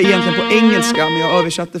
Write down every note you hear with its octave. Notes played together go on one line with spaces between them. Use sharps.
A#3
A#4